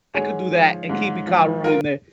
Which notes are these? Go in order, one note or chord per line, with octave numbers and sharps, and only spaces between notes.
G#2 G#4 C#5
F3
G#2
F3
F4 A#4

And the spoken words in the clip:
I could do that and keep Hikaru in there.